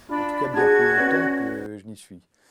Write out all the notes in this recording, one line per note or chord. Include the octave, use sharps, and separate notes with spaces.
D4 F4 B5
D4 F#4 G#4 G#6
C#4 B4 D5